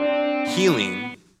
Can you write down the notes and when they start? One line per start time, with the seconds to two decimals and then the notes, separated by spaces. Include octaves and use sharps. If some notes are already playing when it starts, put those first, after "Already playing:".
Already playing: C4 D4
0.47 B3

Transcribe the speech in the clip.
healing